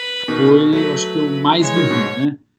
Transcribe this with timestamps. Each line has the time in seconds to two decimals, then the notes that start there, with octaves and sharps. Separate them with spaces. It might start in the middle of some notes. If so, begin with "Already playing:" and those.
Already playing: B4
0.28 B2 D#3
0.73 F#3 A3 B4
1.61 E3 G#3 C#5
1.76 D#3 F#3
1.91 G#2 B2